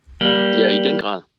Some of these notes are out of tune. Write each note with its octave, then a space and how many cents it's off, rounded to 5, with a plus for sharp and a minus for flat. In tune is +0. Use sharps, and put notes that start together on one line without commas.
G3 +0 A#3 +20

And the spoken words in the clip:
Ja, i den grad.